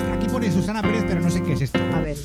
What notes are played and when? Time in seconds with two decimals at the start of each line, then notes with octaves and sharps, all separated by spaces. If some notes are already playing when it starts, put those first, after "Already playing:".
Already playing: G2 F3 C4
0.83 G2 F3 C4
1.75 G2 F3 C4